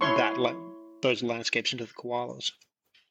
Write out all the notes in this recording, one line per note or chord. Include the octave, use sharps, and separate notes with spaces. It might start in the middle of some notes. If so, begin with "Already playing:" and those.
E4 C#5 C6 C#6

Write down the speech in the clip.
that those landscapes into the koalas.